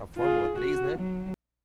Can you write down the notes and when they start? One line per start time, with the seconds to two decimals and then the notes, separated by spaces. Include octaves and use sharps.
0.18 F4 G#4
0.56 F#4
0.98 F#3